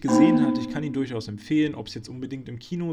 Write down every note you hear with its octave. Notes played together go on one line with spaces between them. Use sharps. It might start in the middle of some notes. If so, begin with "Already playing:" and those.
A#3 B3 D#4 C5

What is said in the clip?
gesehen hat, ich kann ihn durchaus empfehlen, ob es jetzt unbedingt im Kino